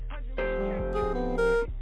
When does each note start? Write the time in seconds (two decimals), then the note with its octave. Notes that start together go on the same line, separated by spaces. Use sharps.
0.38 F2 G4 C5
0.59 G3
0.94 G#4
1.14 B3
1.38 A#4